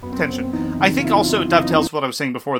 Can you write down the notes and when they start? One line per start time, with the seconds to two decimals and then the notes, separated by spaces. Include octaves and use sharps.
0.02 F#2 B3
0.12 C4
0.22 B3
0.28 F#2
0.53 E3 D#4
0.78 C#3
0.99 F4
1.04 F#2 E4
1.29 F#2 D#4
1.54 E3 D#4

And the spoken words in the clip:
tension. I think also dovetails what I was saying before.